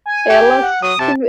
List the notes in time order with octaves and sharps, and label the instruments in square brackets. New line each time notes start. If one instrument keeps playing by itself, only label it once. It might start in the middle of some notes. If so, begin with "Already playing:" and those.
[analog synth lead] G#5
[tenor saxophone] G4
[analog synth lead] F#5
[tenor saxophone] F#3 [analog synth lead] D#6
[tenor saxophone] C3 [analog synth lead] A5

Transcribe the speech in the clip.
elas se,